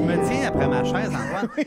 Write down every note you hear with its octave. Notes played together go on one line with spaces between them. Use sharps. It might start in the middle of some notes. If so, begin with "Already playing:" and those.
Already playing: A#1 G#2 E3 G3 B3
G4
D2 D3 G3 B3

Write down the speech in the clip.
Je me euh. tiens après ma chaise, Antoine.